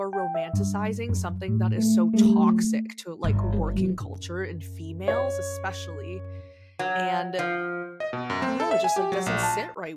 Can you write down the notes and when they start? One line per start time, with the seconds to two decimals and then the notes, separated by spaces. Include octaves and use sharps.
0.13 G5
0.35 E5
0.53 G2
1.09 F#2
1.48 A2
1.78 A3
2.13 A3
3.24 G1
4.00 F#2
5.08 C#5
6.79 F#3
7.39 F3
8.00 D#5
8.13 B2
8.30 F#2
8.42 C4
8.60 A4
8.71 E5
8.84 G#5
8.96 G4
9.12 F#3
9.26 A#1
9.43 A5